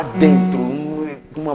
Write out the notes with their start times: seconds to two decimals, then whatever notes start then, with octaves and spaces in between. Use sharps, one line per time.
0.14 F#3